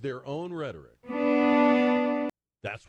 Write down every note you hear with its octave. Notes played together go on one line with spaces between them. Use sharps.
B3 D4